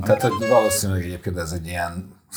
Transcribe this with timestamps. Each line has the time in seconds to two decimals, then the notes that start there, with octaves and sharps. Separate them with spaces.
0.09 G#5
0.20 G5
0.30 C6
0.41 C#5